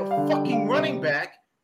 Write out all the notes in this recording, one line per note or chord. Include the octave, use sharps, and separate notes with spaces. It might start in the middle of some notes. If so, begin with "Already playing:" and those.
Already playing: G3
F5
D3
G5
G3
F5
C3 E5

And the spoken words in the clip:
a fucking running back,